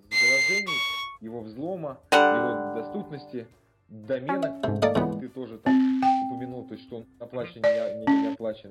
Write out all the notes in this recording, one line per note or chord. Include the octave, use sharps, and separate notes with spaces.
C7
C#6
D3 G3 F#5
C#4
E5
G#2 C3 A3
A#3 A4 D5 D#5
C#2 A2 E3 G#3 B3
C4
G5
D5
C#4